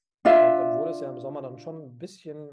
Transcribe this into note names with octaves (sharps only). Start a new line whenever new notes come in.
D4 F4 E5